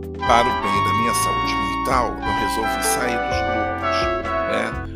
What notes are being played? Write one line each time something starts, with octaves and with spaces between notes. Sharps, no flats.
C#4 E4 G4 G5 B5
A#5 C#6
A#3 C#4 F#4
C#4 F#4
G5 B5
B3 D4 G4 E5 G5
D5 F#5
B3 D4 G4
C#5 E5
B3 F#4 C#5 E5